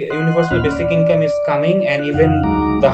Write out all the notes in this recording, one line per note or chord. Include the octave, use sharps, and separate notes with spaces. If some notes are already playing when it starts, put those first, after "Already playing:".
D#5 F#5 C6 F#6
D#2 A#2 C#4 B5 F6
D5
F4 F#6
F2 C#3 D#4 F5 F#5
D2 F#3 G#3 D#4 A#5 D6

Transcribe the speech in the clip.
universal basic income is coming and even the